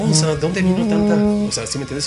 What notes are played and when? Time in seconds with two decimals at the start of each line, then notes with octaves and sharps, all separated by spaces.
0.03 D#3
0.58 F#3
0.78 A#3
0.86 G#3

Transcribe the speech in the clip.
O sea, ¿dónde vino tanta? O sea, ¿sí me entiendes?